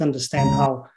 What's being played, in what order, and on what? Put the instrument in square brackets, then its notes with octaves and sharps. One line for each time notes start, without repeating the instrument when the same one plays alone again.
[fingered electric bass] C#3 G#3 C#4 [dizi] A#5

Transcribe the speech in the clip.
understand how